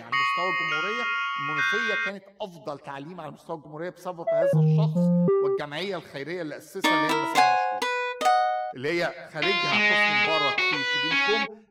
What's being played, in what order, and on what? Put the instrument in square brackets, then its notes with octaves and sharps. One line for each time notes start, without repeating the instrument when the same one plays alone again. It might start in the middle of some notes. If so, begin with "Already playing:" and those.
[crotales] C#6 D#6 A#6 C7 C#7 F#7
F6 C#7 D#7 F7
F#6 G6 A#6 C7 D#7
[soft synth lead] E5
C#5
D#3
F3
G4
[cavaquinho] D#4 D5 C#6
E4 A#4
C5 C#5 F#5 G#5
B4
D#5 F#5
[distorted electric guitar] F4
G#3
G#4
F#4
B4
C#4